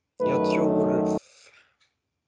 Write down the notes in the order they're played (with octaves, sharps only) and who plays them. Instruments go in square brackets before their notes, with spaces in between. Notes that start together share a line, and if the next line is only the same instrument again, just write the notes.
[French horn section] F#2 D#3 F#3 A3 B4